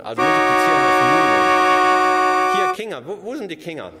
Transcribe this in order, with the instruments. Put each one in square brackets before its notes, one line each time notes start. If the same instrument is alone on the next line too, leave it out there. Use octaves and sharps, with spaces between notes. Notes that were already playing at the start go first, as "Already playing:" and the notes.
[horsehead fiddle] D#4 C#5 [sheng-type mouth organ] F#4 D6